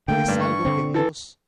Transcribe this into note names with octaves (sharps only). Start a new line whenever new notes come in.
D3 A3 A#3 G5
G2
C#6
D3 C4
E3 A4